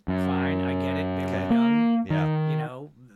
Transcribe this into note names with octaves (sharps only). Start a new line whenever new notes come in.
F#2
A#3
D#3